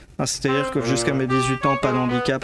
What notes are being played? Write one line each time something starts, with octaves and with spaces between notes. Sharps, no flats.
C4
A#2
G4
C#5
G#3
B3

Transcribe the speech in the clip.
Hein, c'est-à-dire que jusqu'à mes 18 ans, pas de handicap.